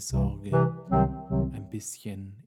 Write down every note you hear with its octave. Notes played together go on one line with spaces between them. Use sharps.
C2 C3 E3
C2 C3 E3
C2 C3 D#3 F#3 C4
C2 C3 D#3 F#3 C4